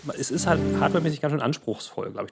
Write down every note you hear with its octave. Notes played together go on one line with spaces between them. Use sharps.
F2 C3 G3 D4